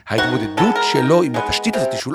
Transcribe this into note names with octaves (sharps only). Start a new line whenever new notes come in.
D#3 F#4
G#3 B3 A4
A#4
D#3
G#3 B3
C3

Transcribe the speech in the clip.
ההתמודדות שלו עם התשתית הזאת, שהוא